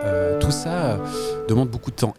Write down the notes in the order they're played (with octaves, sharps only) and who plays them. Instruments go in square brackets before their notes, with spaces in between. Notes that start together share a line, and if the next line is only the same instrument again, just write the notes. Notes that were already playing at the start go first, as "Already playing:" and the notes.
Already playing: [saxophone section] D4
A4
D3
B3
B3
D3
B3
A4
A4